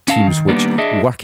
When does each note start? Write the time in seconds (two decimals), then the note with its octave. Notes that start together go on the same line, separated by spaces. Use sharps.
0.08 C#4 F5 A5
0.27 D#3
0.49 D#3 G3 A#3 B3 D4
0.78 D4 G#4 D#5 E5